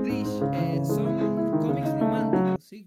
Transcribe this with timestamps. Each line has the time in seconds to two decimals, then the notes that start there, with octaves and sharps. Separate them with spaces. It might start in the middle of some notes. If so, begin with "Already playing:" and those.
Already playing: G#3 C4
0.09 G#2
0.25 G#2
0.41 C#3
0.58 E3
0.73 C#3
0.90 G#3
1.05 E4
1.21 G#3
1.37 E4
1.53 D#3
1.69 C#3
1.85 D#4
2.01 A3
2.17 C#3
2.33 F#3